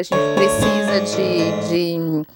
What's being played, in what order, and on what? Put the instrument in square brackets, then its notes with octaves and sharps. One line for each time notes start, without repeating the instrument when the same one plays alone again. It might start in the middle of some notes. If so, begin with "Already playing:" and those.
[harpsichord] D2 [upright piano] C#5
[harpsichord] D2 [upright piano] C#5
[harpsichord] G#3 [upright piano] C#5
[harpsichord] G#2 [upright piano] D5
[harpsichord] A1
G#2